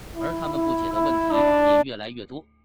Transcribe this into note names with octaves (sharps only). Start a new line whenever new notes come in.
E4
E4
E4
D4